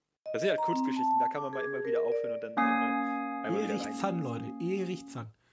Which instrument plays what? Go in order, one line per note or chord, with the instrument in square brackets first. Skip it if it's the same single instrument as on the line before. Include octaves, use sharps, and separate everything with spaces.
[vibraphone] D#5
A#5
C4
A5
D6
G#4
A#4
D5
[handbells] A#3 C#4 G#5 D#6 C7